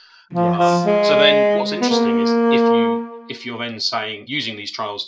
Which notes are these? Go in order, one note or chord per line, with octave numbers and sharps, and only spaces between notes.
F3
F3
G#3
B3
A#3